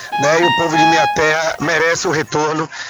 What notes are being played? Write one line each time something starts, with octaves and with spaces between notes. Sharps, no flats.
G#5
A#5
G#5